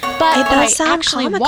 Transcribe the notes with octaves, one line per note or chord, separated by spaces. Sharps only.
C#5 F#5
E5 G#5
C#5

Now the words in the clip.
But It when I actually comical.